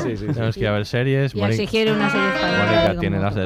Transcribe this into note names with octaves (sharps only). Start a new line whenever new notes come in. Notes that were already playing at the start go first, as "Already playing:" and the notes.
D3
C#4
C4
D#4
A#3
E4